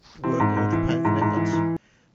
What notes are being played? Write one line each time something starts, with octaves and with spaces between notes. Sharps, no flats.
E3 C4
G#2
G#2
E3
E3
G#2
G#2
E3
E3